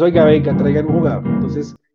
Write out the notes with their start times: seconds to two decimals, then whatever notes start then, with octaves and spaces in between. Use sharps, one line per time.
0.13 F2 C#3 E3 G3 A#3
0.50 F2 C#3 E3 G3 A#3
0.87 F2 C#3 E3 G3 A#3
1.25 F2 C#3 E3 G3 A#3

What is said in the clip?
oiga, venga, traigan un jugador. Entonces,